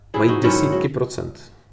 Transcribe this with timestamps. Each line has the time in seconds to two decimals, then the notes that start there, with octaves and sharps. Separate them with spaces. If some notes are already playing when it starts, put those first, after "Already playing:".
0.14 C3 E3 E4 G#4
0.28 D#4 F#4
0.43 G#2 D#3 F#3 C#4 E4
0.72 F#3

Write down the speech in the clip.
mají desítky procent